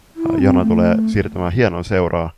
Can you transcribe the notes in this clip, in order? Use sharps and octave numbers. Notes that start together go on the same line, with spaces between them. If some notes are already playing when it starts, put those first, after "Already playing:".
E4
C4
A3